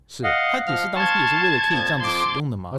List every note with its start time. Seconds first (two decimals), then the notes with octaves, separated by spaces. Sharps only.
0.24 D#5 F5 F#5
0.67 F3 F5 F6
0.96 A5 C6 C#6 F6 G#6
1.70 F2 A#2 F3
2.00 F2 F3 C6 D6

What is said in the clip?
是。它也是当初也是为了可以这样子使用的吗？